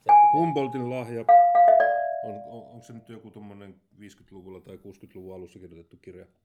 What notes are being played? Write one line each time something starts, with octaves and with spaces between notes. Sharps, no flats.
G#5
F5
F5
E5
D5